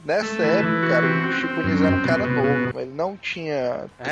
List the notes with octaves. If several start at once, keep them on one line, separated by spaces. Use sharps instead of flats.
A3
E3
E3
F#4
C4
C4
C4
F#2
C4
B2
B2
B2